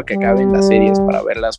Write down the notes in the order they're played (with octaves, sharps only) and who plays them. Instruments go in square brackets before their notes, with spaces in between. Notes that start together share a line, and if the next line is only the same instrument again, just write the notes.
[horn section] G3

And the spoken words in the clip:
a que acaben las series para verlas